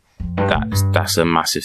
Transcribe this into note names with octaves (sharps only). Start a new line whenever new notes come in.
F2
G2
A2
G2